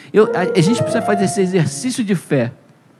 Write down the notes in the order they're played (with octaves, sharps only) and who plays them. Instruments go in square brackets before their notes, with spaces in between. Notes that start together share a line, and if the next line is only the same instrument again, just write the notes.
[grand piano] A3 A#4
B4
A#4
F#3
A#4
A2 A4
D#5
F#3 E5
F5
F3
F3
C#3